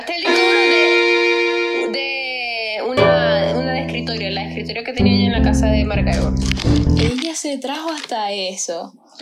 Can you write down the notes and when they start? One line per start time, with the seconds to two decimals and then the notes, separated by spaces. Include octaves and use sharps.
0.25 F4 A#4
2.97 E2 G#4 D5
4.99 G2 G3 G#3 B3
5.34 F1 C#2 A3 C4
5.94 F#1 C2
6.64 D1 A#1 D3
6.86 E1 E2 D3